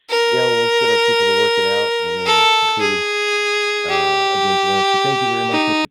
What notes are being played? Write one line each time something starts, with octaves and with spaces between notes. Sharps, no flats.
A#4
A4
G#4
G4
D#4